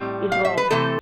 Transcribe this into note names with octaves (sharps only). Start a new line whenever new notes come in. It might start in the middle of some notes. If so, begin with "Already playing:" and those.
Already playing: A2 G3 C4
F5
E5
B4
C3 E3 A3 C4 A4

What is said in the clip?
is wrong.